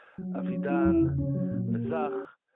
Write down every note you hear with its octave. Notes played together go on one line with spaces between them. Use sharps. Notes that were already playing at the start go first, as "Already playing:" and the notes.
F#3
C#4
F#3
E4
E2
C#3
C#4
F#3
A#2
A#3
G4
C#4